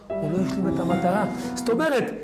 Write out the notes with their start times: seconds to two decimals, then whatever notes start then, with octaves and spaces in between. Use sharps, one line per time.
0.10 G3 E5
0.37 C3
0.63 E3
0.90 F#3 F5
1.16 B3
1.43 B3
1.71 F3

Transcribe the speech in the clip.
הוא לא השלים את המטרה. זאת אומרת,